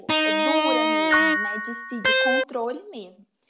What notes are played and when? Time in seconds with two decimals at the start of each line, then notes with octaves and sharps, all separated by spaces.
0.10 D#4
1.11 C#6 F#6 A#6
2.05 C5 G6